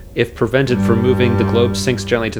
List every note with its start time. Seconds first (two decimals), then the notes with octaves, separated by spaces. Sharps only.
0.66 G2 G3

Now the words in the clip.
If prevented from moving, the globe sinks gently to